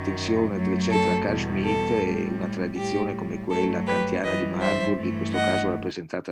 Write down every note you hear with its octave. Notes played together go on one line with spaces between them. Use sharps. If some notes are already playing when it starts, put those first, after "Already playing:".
Already playing: F#2 D#3 F#3
F#2 F#3 A3
A4
E2 B2 G3
A4
A2 G3
A2 G3 G4
G2 F#3 A3 A4
G4 B4
F#2 E3 G3 B4 D#5
C5 E5
G2 E3 A3
D#5 F#5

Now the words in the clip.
tensione, eccetera, a Carl Schmitt e una tradizione come quella kantiana di Marburg, in questo caso rappresentata